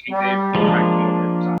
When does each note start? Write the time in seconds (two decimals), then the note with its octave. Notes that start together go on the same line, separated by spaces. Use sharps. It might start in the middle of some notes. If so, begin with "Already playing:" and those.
0.09 G3
0.54 F3 G#3 A#3 D4